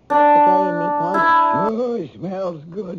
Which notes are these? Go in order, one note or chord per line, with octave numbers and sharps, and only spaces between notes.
D4
E4